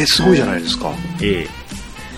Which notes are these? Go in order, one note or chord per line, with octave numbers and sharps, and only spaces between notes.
E3 B3 G6 G#6
D#3 F3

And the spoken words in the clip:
えー、すごいじゃないですか。ええ